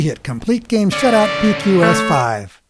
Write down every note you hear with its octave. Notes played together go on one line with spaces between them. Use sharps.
D3 C#4 D5
A3 C#5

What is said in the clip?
hit complete game shutout PQS 5.